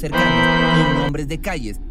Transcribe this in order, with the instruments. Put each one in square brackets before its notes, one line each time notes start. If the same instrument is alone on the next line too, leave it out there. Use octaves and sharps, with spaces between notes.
[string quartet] E3 B3 A#4 C5 B5 G6